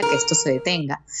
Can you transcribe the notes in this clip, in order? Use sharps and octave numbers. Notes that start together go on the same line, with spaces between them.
A#4